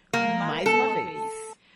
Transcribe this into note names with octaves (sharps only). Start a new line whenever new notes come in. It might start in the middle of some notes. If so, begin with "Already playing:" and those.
A#3
A4